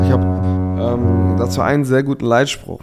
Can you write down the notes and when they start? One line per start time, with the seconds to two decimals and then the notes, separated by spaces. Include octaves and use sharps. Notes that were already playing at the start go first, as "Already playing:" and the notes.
Already playing: F#2
0.41 F#2
0.99 F#2